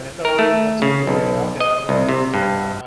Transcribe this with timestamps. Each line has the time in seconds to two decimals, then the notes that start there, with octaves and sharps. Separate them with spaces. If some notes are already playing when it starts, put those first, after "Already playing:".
0.25 A#4
0.39 A3
0.82 C#3
1.07 B1
1.60 D#5
1.89 C2
2.09 C3
2.34 G2